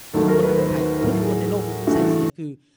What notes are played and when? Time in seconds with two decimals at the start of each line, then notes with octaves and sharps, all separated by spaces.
0.13 D#2 D#3 F#3 A3 A4
0.28 A#4
0.43 B4
0.58 C5
0.79 B4
1.01 A2 F#3 A3 A#4
1.22 G#4
1.87 G2 E3 A3 F#4